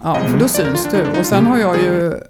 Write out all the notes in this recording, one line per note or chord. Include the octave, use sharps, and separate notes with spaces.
C2 C3 F3 G#3 D#5
D#2 D3 F3 D5
A#4
F4
D4
D#2 D3 G3 D#4
D4
D#4
F4
C2 A#2 G#3 G4
F2 D#3 G3 G#4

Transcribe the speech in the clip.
Ja, för Mm. då syns du. Och sen har jag ju